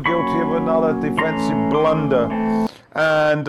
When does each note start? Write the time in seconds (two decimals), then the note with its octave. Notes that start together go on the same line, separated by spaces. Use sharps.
0.06 F#3 A#3 C#4 B5 C#6
1.18 E3 A3 C#4 A#5 C6
1.74 C6 D6
2.30 E3 A3 C4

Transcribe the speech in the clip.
guilty of another defensive blunder, and